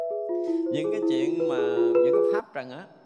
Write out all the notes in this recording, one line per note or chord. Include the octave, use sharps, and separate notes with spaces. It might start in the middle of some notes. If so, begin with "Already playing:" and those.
Already playing: B4 E5
G#4
F4
E4
C5
G#4
E4
F4
B4
G#4
F4
B4
G#4